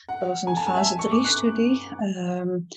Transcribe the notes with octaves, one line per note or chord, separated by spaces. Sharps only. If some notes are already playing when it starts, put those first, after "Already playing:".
F#5
G#5
A5
G#5
E5
G#5
C#6
D6
F#6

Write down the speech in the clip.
dat was een fase 3-studie, ehm,